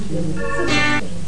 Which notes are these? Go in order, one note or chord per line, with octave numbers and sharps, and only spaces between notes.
D#3
A#4 C#5 A5
B2 G3 D4